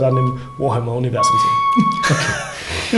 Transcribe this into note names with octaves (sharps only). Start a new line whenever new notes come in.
C#6
C#6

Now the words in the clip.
dann im Warhammer-Universum sind.